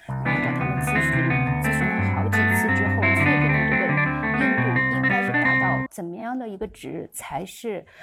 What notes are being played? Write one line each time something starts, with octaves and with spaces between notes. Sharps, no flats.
C2
E3 B3 D4
C3
D2 B3
D2
B3
E3 C4
C3
D2 B3
D2
A3 C4
F#3
G2
G2
A3 B3
F#3
G2 C4
G2
F#3 C4 E4
D3 E4
B3 D4
D2 B3
C4
A3
F#3 C4
D3
D4
D2 C4
A3
B3
G3 C4
B2
C2 C4
C2
C4
G3 B3
B2
D4
C2 C4
C2